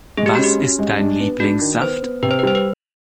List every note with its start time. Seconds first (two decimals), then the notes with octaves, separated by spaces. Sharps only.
0.17 G#3 G#4
0.26 G4
0.35 C#4 F#4
0.44 G4
0.59 C#4
0.79 G#3
0.99 D4
1.20 B3
1.40 D4 F#4
1.61 D#3
1.82 B3 C5
2.02 B3
2.22 C3 B4
2.31 C5
2.39 B4
2.43 G3 C5
2.55 B4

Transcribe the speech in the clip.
Was ist dein Lieblingssaft?